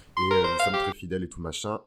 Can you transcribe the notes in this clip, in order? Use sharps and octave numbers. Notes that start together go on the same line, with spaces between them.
C6
A#4
C5
F5
G4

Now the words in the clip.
et nous sommes très fidèles et tout machin.